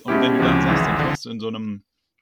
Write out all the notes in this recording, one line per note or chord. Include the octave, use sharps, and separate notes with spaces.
B2 G#3 C#4 E4 G4
D2 C#3 F3 G#3
G#1 G#2 E3
D3